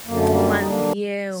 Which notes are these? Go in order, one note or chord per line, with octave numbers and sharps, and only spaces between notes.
F#2 D3 A#3
A3
G3 A#3
D#4
D3 A#3 D4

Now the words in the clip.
Juan Diego.